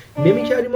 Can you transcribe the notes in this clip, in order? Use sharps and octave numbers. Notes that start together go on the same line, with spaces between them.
D4